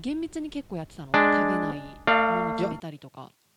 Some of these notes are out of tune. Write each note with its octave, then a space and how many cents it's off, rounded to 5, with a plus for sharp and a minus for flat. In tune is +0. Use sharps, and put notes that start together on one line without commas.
G#3 +0 D4 +0
A3 +40 D5 +25 F5 +0